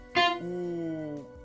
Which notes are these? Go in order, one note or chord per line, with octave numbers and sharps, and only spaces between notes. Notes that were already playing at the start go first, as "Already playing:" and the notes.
F4